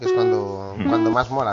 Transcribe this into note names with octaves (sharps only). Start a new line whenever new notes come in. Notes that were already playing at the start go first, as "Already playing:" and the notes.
F#4
C#4
E4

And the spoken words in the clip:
Que es cuando, cuando más mola.